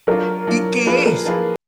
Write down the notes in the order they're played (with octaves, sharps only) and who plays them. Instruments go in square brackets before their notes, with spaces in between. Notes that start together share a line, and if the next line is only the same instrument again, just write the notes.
[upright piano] F#3 D4 F4 [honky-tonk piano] A#4
[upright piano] F#3 D4 F4
F3 A#3 F4 G#4 B4
[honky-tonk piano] A#4
[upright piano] F3 A#3 F4 G#4 B4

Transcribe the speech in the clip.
¿Y qué es